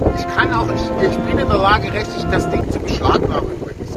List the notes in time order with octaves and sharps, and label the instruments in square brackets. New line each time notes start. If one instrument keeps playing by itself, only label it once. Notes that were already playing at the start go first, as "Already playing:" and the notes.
[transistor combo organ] C4 [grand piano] F4
[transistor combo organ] A#2 [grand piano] E4
[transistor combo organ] A3 [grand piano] C4
[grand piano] C4
[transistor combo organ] F3 [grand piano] A#3
[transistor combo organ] C4
A#2
F4
E3